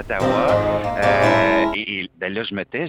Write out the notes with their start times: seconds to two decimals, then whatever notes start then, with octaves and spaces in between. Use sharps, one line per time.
0.20 D#3 F3 B3 C4 A#4 D5
0.48 F2 G#2 D#3 D#4
0.84 A#3
1.02 G#2 C3 F3 G#3 A#3 B3
1.22 G#3 C#4 E4 G4 A4 A#4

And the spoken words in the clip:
Ottawa. Euh, et, et, ben là, je me tais.